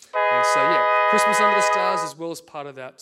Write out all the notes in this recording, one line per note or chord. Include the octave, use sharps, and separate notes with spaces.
G#4 B4 D#5